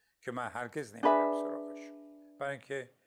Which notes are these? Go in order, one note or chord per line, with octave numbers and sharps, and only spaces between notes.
D4 G#4 B4 E5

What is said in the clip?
که من هرگز نمیرم سراغشون. برای اینکه